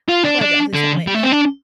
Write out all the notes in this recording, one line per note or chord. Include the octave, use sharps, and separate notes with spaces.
F4
D4
D4
D3
G3
A3
C4
D4